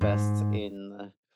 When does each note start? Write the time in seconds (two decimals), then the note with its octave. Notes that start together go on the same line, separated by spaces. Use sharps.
0.01 G#2